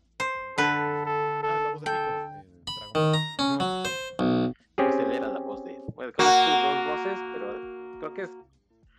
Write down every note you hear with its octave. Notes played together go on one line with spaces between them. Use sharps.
C5
D3 A4 B4
A4
A4
A4 G5
B5
D#3
A#5
C#4
F#3
C5
B1
C4 C#4 G4 G#4
A#3 F#4